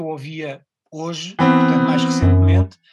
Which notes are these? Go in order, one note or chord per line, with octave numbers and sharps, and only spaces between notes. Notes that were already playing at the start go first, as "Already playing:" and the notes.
E3 B3 C4
F#2